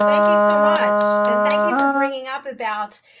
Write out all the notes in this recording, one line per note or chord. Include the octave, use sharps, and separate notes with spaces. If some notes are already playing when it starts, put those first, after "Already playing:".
Already playing: G#3
G#3
B3
C#4
C#4